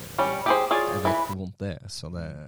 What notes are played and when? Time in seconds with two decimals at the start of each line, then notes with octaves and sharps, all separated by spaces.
0.18 G3 C#4
0.46 G4 G#4 C5
0.71 F4 G#4 C#5 D5
1.05 E3 B4